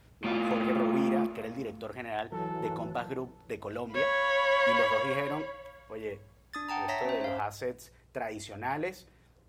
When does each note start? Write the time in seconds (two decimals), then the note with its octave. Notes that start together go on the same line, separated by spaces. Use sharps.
0.24 A2 F4
2.32 E3 F#3 A4
3.93 C#5 F5 B5
6.54 D4 D#6 A6
6.69 F#5 G5 A5 A#5
6.88 C#5 E5 A5 A#5 A#6 B6
7.05 C#4 C5
7.21 C5 F5